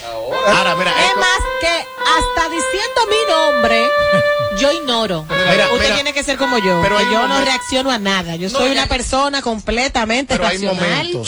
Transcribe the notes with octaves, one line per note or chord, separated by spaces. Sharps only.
C5
B4
C5
B4
C5
D5
C#5
B4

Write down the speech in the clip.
Ahora, mira, Es más, que hasta diciendo mi nombre, yo ignoro. Mira, Usted mira, tiene que ser como yo, pero que yo no reacciono a nada. Yo No, soy ya- una persona completamente Pero racional, momentos.